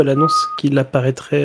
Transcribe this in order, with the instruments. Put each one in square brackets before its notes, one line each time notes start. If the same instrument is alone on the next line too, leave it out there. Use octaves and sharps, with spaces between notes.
[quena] D#6